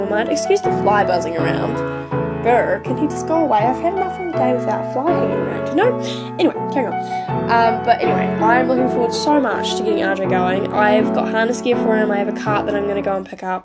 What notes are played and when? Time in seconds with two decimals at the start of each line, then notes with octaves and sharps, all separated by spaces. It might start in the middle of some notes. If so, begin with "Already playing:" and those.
Already playing: F#2 F#3 A3
0.08 E4
0.27 E5
0.45 F#5
0.64 E2 B2 F#3 A3 F#5
1.01 E5
1.38 E2 C#3 E3
1.74 B4
2.11 E2 C#3 A3 B4
2.48 A4
2.85 E2 B2 A3 A4
3.10 F#4
3.35 F#5
3.59 E2 E3 A3 A5
3.97 F#5
4.33 B2 A3 E5
5.07 F#2 C#3 A3 C#5
5.32 B4
5.56 C#5
5.81 B2 A3 C#5
6.54 B2 F#3 A3 A4
6.73 A5
6.91 F#5
7.10 F#5
7.28 E2 B2 F#3 A3 A5
7.65 F#5
8.02 F#2 C#3 F#3 A3 F#4
8.39 E4
8.76 F#2 E3 A3 F#4
8.95 A4
9.14 A4
9.27 C#5
9.32 B4
9.50 F#2 F#3 A3 A4
9.69 F#4
9.87 E4
10.06 C#4
10.24 E2 B2 F#3 A3 B3
10.49 C#4
10.74 B3
10.87 B3
10.98 A2 F#3 A3 C#4
11.72 A2 F#3 A3 B3
12.45 E2 E3 A3 C#4
12.71 C#4
12.95 C#4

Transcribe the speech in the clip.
my mind. Excuse the fly buzzing around. Grr, can he just go away? I've had enough of a day without a fly hanging around, you know? Anyway, carry on. Um, but anyway, I'm looking forward so much to getting RJ going. I've got harness gear for him. I have a cart that I'm going to go and pick up.